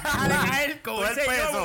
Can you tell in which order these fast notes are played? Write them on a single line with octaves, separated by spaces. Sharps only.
G#2 C3 G3 E3 F#3